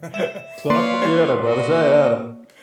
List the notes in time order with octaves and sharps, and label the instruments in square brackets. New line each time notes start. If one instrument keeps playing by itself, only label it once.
[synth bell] E5 E7
[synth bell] A#3 [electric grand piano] B4 D5 C6 [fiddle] C#5 F5
[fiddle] F#4 D#5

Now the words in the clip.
Tô na fogueira, agora já era.